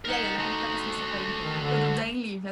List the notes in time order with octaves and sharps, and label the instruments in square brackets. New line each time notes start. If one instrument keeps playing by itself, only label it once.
[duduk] D#4 [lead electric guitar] A#4 F#5
[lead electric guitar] A3 F#4
[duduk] D#3
D3